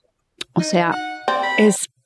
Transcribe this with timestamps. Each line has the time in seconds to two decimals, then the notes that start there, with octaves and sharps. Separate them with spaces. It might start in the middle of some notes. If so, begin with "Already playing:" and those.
0.59 D#4
0.92 F#5
1.28 C4 D5
1.43 B5